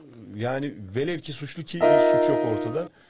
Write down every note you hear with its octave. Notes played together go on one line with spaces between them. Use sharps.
D#4 F4 A#4 D#5 E5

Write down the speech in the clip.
yani velev ki suçlu ki bir suç yok ortada.